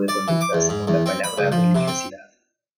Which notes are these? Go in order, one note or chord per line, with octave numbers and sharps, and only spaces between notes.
D5
E3
D6
E2
G#2
E2
C4
B5
C#2
F3
C3
C4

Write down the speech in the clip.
de conductas con la palabra religiosidad.